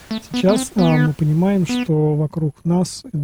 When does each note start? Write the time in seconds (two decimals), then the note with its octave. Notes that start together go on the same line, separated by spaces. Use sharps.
0.11 A3
0.34 B3
0.49 B3
0.56 C4
0.79 B3
1.69 B3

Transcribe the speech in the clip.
Сейчас а, мы понимаем, что вокруг нас